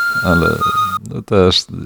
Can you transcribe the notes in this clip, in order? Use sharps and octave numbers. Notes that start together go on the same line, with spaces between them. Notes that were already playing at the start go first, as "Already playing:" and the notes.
Already playing: F6
D#6
D#6